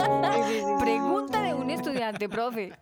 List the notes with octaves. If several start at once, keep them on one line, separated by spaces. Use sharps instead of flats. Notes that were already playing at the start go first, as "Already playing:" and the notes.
Already playing: D#2 C#3 G#3 C#4
C#4
A2 E3 A3 B3